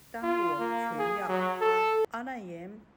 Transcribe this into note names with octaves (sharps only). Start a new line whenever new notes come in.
F4
A#3
G#4
F#3
A4